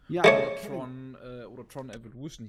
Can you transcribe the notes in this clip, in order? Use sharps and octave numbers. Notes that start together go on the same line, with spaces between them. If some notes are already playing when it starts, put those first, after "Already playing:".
G#3 A3 C#5